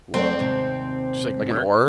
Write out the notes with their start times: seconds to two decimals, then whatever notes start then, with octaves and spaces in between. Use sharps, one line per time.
0.14 F#3 A3 C4 D5
0.39 D#2 G#2 C3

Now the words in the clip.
Whoa. just like Like an mur- Auror?